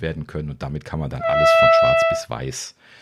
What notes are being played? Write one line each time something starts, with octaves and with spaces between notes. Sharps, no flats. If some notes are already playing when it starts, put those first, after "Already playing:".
E5